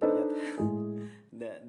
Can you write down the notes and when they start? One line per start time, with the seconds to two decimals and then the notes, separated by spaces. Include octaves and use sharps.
0.02 D4 D#4 A4 B4 C5 D#5
0.58 A2 G#3 G#4